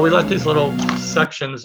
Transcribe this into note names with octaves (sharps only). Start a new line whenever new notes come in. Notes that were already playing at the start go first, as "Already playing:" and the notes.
Already playing: D#2 D#3 G#3 C#4 C#5 F5
B2 F#3 B3 F5